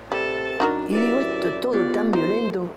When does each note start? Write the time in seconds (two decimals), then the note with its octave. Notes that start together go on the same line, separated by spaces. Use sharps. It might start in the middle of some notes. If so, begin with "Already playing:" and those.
0.12 C3 G3 A4 A5
0.60 F#2 D4 D#4 F#4 A#4
0.93 E4 G4 B4 D5 E5
1.73 B3 F4 G4 D5
2.13 E2 D#4 C5